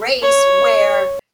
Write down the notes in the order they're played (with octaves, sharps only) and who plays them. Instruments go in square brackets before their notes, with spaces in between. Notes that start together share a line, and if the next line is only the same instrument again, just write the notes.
[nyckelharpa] C#5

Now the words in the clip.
race, where